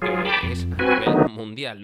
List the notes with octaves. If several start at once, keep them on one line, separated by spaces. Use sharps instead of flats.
F#3 F4 G#4
G5 A5 B5 D6
F2
C4 F#4 B4 G#5
D3 D#3 F#3 A3 B3 D#4